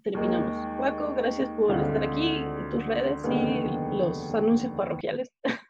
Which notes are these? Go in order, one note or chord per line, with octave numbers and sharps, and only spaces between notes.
D#2 D#3 G#3
D2 D3 G#3 C4 F4
F1 D#2 D3 G#3 B3